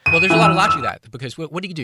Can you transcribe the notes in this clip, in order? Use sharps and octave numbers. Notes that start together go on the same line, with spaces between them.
D#7
E3
E6
E6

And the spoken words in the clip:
Well, there's a lot of logic to that because what, what do you do?